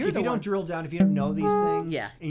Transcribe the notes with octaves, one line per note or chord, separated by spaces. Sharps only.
G3
G#4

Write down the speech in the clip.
you're if you one- don't drill down, if you don't know these things, Yeah, and